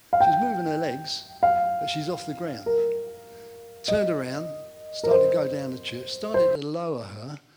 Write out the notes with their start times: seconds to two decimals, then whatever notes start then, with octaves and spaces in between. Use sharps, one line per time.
0.13 F5
0.21 G5
1.43 F5
2.66 A#4
3.88 D#5
5.04 A#4
5.11 C5
6.34 C5